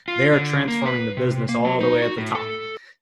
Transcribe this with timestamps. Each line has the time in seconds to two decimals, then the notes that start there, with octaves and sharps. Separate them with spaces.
0.08 F4
0.33 D3
0.68 A#3
0.86 B4
1.17 C3
1.49 A#3
1.65 F#3
1.81 D#4
2.02 F#4
2.18 A2
2.35 A4